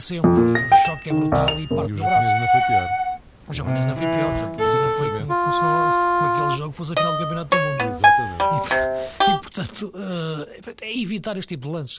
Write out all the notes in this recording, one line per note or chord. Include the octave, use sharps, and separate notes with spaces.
F2
A#2
A#6
G5
E7
D#3
C2
F7
F#1
F#5
C3
E3
A4
F4
D#5
C#5
B3
G#5
G3
C3
G4